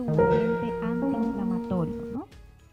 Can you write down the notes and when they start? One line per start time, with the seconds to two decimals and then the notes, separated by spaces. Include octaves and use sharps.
0.08 D#3
0.18 F3 A#4
1.02 C#4
1.14 A#3